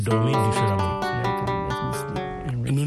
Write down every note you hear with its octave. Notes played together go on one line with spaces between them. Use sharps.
A2
G3
G3
D4
F#4
G3
G3
D4
C#3
F#3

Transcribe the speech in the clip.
dormir différemment. Nous